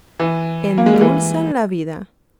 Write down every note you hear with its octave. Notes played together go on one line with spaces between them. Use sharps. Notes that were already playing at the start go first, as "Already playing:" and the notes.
E3
A#3
G#3
G3
E3